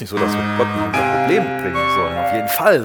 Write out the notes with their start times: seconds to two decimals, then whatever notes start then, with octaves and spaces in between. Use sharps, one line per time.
0.17 G#2 D#4
0.94 C3 F5 G#5 D7
1.75 D5 C#6
2.16 F5